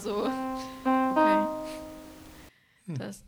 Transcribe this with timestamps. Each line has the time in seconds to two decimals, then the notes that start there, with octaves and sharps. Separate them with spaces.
0.24 C4
0.86 C4
1.17 D#4